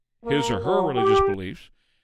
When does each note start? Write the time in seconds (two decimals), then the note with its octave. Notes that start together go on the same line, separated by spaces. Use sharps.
0.25 A#3
0.64 F#3
0.96 G4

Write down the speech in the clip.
his or her religious beliefs,